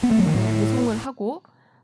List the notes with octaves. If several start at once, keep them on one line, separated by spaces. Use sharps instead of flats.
B3
A3
F#3
D#3
A2